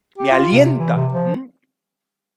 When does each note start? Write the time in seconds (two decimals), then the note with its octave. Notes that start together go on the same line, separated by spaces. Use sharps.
0.18 G4
0.32 F4
0.53 C3
0.79 E3
0.95 C3
1.13 F3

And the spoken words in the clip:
me alienta.